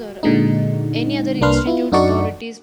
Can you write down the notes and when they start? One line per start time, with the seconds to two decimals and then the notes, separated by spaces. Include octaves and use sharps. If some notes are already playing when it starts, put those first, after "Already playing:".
0.23 A#2 D3 G#3 D#4
1.41 C2 A#3 D4 B4 C6 F6
1.66 B3 E4 F4
1.92 F#2 D4 D#4 F#4 D5 C#6